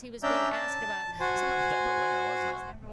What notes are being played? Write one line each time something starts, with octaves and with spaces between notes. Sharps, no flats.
C#4 D4 D5 E5 A#5 G6
A5
F#4 C5 G#5